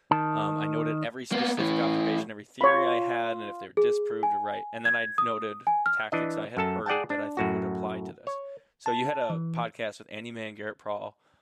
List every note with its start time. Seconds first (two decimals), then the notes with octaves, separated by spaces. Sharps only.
0.11 D#3 A5
1.32 A#3 B3
1.59 A2 E3
2.61 F4 C#5 B5
3.77 G#4
4.23 G#5
4.85 G#6
5.18 D#6
5.67 G#5
5.86 F6
6.12 E3 D4 D#5
6.57 F#2 A4 A5
6.86 G#4 D5 F#5 G5 A5
7.10 D4
7.37 F#2 A2 F#4
8.27 C#5
8.86 A5
9.30 E3